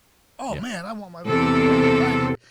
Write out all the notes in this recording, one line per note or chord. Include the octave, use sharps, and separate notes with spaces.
E2 C3 C4 A4